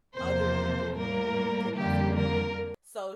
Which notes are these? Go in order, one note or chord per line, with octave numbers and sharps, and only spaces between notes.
E2 C3 F3 A#3 C5
A2 G3 A#3 A#4
F2 D3 G3 A#3 G4
A#4